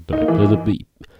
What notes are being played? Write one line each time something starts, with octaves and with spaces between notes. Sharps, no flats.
D#4
A#3
E3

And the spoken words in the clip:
对，这是比，